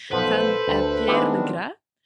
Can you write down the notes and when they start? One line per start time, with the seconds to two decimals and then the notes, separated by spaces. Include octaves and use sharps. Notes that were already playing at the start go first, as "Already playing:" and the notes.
0.12 B1 F3 A4 B4 C5 F#5
0.68 D2
1.08 D#3 G#3 B3 C4 D4 E4 G4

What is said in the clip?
van eh, Pierre Legras.